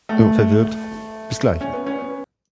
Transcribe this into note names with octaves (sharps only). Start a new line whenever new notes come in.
A3
C#4
B3
C#4
B3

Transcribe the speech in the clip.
oh. verwirrt. Bis gleich.